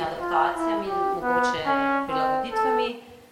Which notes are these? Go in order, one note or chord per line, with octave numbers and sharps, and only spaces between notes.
F4
E4
G4
B3
C#4
C4
A4